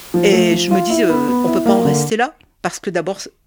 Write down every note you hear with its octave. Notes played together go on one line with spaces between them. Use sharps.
F3
A3
F3
F4
E4
B3
B3
E4
A#3
D3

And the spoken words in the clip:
et je me dis euh, On peut pas en rester là, parce que d'abord